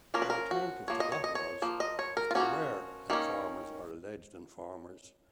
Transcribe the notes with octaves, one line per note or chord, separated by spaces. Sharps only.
F3 A#3 C#4 A#4
B4
A#4
F#4
F3 A#3 C#5
D#5
C#5
D#5
C#5
F3 A#3
D#5
C#5
A#4
F4
F3 A#3 C#4 F#4
D#3 A#3 C#4